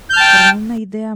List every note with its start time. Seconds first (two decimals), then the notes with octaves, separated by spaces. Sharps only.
0.10 G6
0.13 F6
0.17 A5
0.20 G5